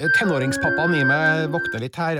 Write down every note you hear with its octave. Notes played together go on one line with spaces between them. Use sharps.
A#4 G6
C#5 F#6
C#4 F#6
G#6
F4 G6
A#4 G6
C#5
C#4
F4
A#4 G6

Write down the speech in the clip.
tenåringspappaen i meg våkner litt her.